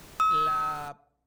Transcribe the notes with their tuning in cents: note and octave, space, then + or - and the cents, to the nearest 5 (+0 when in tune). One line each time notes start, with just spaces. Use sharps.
E6 -45